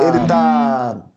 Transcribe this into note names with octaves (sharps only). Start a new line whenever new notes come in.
B3
E3
G#3
A#3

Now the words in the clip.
Ele tá.